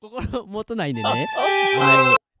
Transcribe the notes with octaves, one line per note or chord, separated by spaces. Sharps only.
A5
G4 G#5
C5 E6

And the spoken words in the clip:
心もとないんでね、ああの、